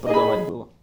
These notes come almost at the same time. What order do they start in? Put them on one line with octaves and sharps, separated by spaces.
D#5 G#4 B5